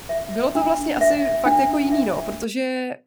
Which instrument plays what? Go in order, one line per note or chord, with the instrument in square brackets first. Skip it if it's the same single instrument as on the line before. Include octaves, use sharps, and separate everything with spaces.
[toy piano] E5
D4
E5
D4
E5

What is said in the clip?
bylo to vlastně asi fakt jako jiný, no, protože